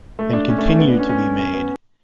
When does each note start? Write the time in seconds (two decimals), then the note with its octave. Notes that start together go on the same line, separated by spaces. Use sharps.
0.19 A3
0.33 D4
0.49 C#4
0.58 A3
0.68 A3
0.79 B3
0.89 D4
0.99 C#4
1.09 C#4
1.39 C#4
1.54 B3